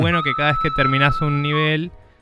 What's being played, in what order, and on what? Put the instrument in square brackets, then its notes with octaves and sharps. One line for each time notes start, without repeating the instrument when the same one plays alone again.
[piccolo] D#6
E6
C#6